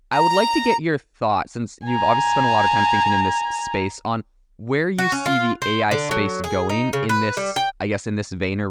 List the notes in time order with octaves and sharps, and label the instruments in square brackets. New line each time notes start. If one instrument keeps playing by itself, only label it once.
[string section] A#5
[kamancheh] G#5 A#5
[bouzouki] F#4
C#4
F4
C5
D3
F#3
G#4
D#4
C#3
B4
G3
G5